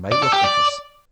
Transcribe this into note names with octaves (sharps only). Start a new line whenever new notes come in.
D5
A4
G4
D5